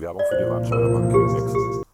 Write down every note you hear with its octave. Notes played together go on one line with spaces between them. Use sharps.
D5
C2 A#2 F3 A#3 C5
A#4
G4
G4